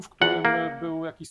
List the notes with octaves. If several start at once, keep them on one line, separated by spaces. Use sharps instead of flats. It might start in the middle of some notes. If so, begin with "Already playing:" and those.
E2 F#5
A#3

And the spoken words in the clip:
w którym był jakiś